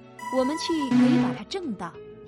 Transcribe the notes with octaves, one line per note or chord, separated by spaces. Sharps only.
B5
C#3 B3